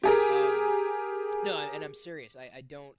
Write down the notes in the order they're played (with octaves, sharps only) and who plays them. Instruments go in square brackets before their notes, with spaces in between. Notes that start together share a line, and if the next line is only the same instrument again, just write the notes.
[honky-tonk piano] G4 G#4 A#4